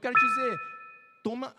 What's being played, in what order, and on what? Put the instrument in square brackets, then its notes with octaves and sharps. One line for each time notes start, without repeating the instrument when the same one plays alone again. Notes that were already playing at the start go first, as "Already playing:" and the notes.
[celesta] E6 A6 D#7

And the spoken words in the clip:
quero dizer, toma